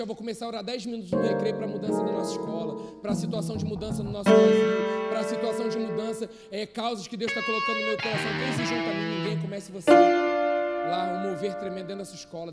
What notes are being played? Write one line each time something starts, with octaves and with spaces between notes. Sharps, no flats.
D3 G3 A#3 D#4 C5 C#5
F#3 A3 D#4 G#4 A#4
E4
A3
E3 F#3 A#3
E3
F#2 D#3 E3 G3
E1
A1 C#3 F3 A3
D1 G1 G2 B2
G3 A3
C#5
F5 G#5
D#3 G4
E3
D4 F4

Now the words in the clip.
eu vou começar a orar 10 minutos no recreio para a mudança da nossa escola, para a situação de mudança no nosso Brasil, para a situação de mudança, é, causas que Deus está colocando no meu coração. Quem se junta a mim? Ninguém, comece você. Lá, um mover tremendo dentro da sua escola,